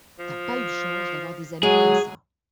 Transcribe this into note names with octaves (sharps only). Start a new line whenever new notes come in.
F3
F#3 G#3 G#4